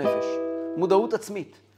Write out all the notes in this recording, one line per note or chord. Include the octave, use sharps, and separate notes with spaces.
E4 G4 B4 D#5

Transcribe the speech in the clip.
נפש, מודעות עצמית.